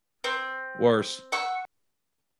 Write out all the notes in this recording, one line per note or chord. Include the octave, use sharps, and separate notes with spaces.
C4
F#5 C#6 E6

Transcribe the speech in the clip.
Worse.